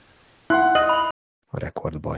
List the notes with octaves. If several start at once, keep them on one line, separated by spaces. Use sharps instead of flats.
E4 F#5 C6 F#6
D#5 F#7
B5